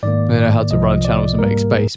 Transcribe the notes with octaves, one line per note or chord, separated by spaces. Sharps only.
G#2 D#3 A#3 D5
C2 C3 F3 D#5
D5
G#2 G3 A#3 A#4
G#4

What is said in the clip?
they know how to run channels and make space.